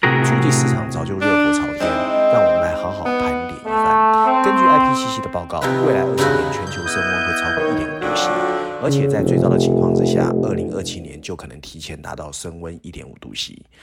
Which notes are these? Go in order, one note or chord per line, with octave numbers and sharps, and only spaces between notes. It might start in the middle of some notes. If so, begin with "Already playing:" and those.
A2 C3 F#4 G#4 A#4
D4
G#3 C4 D#4 E4
B3
A3
C4
C3 F3 D#4 E4 B4
G2 C#3 D#4 E4 F#4
G6
B3 E4 D#5
D#3 C#5
F2 D3 F#3 F4 F#4 D5
C#3
F1